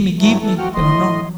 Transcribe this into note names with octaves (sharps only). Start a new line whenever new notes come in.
G2 E3 F#3 A3
E3 A4
F3 F#4 F#5 G5 F6
A2 D#5 C6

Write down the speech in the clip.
me, give me. Pero no,